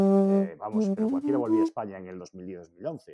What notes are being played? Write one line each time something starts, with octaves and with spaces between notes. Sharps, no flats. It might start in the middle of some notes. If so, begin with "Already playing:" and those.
Already playing: G3
A3
G3
A3
C#4
D4
E4